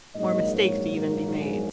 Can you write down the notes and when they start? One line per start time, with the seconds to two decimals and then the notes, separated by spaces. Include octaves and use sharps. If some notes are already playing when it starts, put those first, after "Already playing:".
0.15 A#1 G#2 F#3 A#3 D#5
0.57 C#5
0.98 A#4
1.38 G#4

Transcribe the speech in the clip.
more mistakes to even be made.